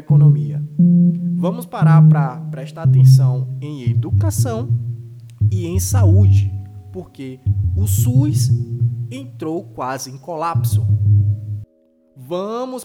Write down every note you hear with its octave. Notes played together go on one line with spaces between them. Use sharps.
D3
F3
D#3
C3
A#2
G2
A#2
G#2
F2
G2
G2
F2
F2
G2
A#2
C3
A#2
A#2
A#2
G#2
G#2
G#2